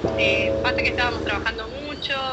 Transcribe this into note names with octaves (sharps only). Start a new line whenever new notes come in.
D#2 A2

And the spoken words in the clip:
eh, pasa que estábamos trabajando mucho